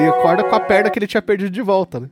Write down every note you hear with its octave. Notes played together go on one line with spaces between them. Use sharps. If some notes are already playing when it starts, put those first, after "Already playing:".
Already playing: F#4 B4
C#6
B5
G#5
F#4 C#5 F5
C#5
D5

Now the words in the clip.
E acorda com a perna que ele tinha perdido de volta, né?